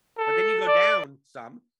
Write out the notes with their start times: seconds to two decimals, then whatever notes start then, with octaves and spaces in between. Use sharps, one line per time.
0.18 A4
0.68 D5